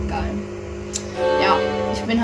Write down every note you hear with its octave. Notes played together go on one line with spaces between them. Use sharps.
D4 F#4 A4 C5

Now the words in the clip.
Geil. Ja. Ich bin